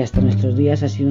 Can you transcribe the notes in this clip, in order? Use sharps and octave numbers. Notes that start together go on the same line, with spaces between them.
G#2 G3